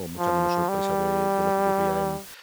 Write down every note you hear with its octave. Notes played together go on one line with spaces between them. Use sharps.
F3
G3